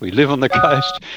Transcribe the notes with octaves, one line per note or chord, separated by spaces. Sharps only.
C#5 F#5 D#6 F#6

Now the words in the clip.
We live on the coast.